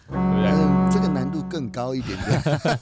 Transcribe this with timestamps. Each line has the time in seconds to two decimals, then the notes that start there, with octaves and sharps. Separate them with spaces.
0.10 C#2 F#3